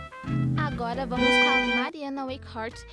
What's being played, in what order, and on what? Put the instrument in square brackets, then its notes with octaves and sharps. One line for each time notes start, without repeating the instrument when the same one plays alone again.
[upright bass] F1 E2
F3
[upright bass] B3 [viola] B4 G5